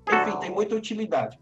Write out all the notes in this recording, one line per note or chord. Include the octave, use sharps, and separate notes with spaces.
G#4
D2 D3 F#3 F#4 A4